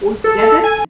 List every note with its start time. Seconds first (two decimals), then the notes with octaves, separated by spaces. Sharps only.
0.24 A4
0.64 G#5